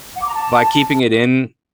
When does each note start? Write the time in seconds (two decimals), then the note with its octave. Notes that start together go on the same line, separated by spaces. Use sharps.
0.16 F#5
0.22 D6
0.27 A#5
0.33 A5